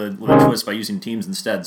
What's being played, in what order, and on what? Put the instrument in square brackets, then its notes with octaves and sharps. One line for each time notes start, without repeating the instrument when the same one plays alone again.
[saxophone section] C3 D#3 G#3 C#4